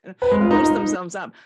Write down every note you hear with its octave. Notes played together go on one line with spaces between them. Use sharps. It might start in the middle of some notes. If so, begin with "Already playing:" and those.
B4
G#3
F4
D#4